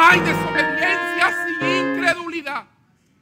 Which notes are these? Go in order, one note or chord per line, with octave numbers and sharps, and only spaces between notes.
G#1 E3 F#3 A#4
D#4 G#6 A6
F4
C#3 C5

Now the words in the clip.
hay desobediencia sin incredulidad.